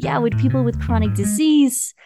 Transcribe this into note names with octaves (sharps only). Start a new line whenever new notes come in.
D#3
A2
C3
D2
F2
G#2
G#3